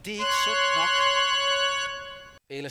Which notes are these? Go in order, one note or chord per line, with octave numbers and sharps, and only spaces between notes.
C#5 C6 F#6